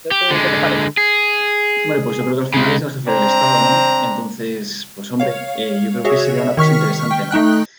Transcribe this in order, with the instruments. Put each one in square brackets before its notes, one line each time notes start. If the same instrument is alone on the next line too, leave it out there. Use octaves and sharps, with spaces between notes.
[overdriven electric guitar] G4
D3 G#3
G#4
C#3 G#3
[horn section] C4 D4 C5 A#5
[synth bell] C#5 F5
F#4 G#4 C#5 E5
D#3 C#6 F6 B6
G5
A3 D#4 G5 F#6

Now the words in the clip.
¿Qué te, qué te parece? Bueno, pues yo creo que al final es el jefe del Estado, ¿no? Entonces, pues hombre, eh, yo creo que sería una cosa interesante, ¿no?